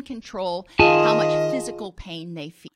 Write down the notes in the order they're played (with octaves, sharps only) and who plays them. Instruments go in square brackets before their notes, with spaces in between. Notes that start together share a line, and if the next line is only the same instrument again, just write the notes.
[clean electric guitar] D#3 G#5 A5 [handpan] F4 G#4 [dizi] D#5